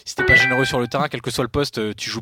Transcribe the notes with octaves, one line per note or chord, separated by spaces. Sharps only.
F#4
E5
G5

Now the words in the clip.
Si t'es pas généreux sur le terrain, quel que soit le poste, euh, tu joues